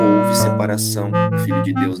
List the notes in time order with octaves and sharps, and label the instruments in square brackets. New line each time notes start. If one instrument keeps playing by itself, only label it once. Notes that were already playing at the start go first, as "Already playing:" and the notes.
Already playing: [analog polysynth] A#2 [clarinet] G3
[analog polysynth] A2
[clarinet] F3
E3
F3
C4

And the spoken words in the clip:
houve separação, o Filho de Deus